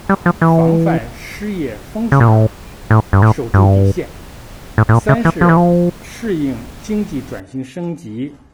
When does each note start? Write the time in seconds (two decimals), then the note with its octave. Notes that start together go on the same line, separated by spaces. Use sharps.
0.09 G3
0.26 F3
0.42 E3
2.12 C#3
2.20 A#2
2.28 A2
2.91 A2
3.13 G2
3.22 A2
3.54 G2
4.78 A2
4.89 A2
4.94 A#2
5.09 C#3
5.25 E3
5.41 F3
5.49 E3
5.57 F3